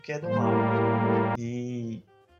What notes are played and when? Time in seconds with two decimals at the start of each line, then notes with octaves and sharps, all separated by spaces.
0.24 A2 G3 A#3 C5
0.65 A#4
1.04 A4